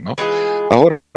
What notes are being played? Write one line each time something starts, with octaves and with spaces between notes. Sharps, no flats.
E3 G#3 F4 G#4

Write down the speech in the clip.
¿no? Ahora